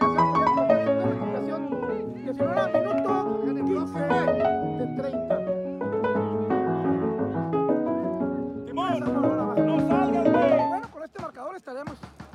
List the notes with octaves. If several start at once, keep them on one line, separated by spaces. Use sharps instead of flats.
E2 C#6
E3 B5
F#1 C#6
B5
C#3
E5
A2 D#5
C#4 C#5
B1
G#3
C#3
C#4
E2 B4
B4
G#3 A4
B2
C#4
B1 C#5
A3 D#5
B2 D#5
C#4 E5
C#2 G#4
A3
C#3
F#2
F#2
E3
E2 B4
F#1 D#5
E5
F#1 F#5
D#3
B2
E2
E2 E5
F#3 D#5
F#3 C#5
C#4
G#2 B4
A4
A3 B4
G#2 A4
A3
G#1 F#4
E3
F#2
A3
G#1
E3
C#3 G#4
B3 D#4
F#2 E4
F#3 E4
E2 C#4
E1
E1
C#3
B2
B3
C#4
B1 D#4
G#3
D#3 D#4
C#4
E2 C#4
A3
B2 D#4
B4
C#4 C#5
D#5
A5